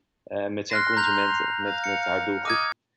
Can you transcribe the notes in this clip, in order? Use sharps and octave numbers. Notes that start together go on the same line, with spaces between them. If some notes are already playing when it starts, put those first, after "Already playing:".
C6 F6 F#6 A#6
A#5 G6 F7
F5
C#7
D#5 D6 F6 G#6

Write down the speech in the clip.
uh, met zijn consumenten, met, met haar doelgroep.